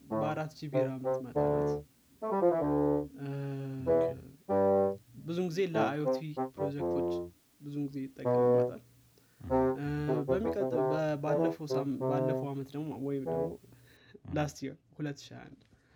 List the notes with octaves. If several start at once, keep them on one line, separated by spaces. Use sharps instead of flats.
A2 A3
C3
C3
D2 D3
A3
G3
F3
E3
D2 D3
E2 E3
G2 G3
A2 A3
C3 C4
C3 C4
G2 G3
F2 F3
B2
C3
C3
B2
C3
E2 E3
C3
B2
C3
D3
E2 E3
C3
C3
E2 E3